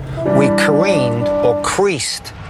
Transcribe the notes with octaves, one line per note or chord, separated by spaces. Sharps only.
E4
E3 G3 D4
D4
D4